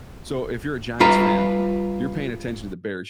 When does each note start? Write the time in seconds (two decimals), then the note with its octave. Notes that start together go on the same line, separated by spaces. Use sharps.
1.00 G3 F4 B4 A#5